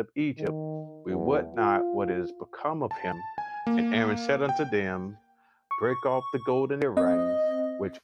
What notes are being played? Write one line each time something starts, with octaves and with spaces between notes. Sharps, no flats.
D#3
E2
F4
A5
G#5
A#3
G5
C#6
C4 D#5